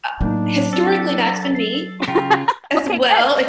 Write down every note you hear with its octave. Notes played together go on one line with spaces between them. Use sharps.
A2 F#3 A#3 D4 D#4
C4 E4 A4
C7
C#3 F4 G5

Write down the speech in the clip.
Uh, historically that's been me. As okay, well good.